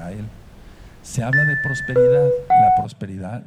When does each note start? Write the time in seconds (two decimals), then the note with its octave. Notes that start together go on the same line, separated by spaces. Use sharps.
1.33 A6
1.96 B4
2.50 F#5